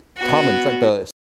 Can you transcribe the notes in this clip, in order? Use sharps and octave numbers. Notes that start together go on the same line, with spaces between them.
B3 F#4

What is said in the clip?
他们在的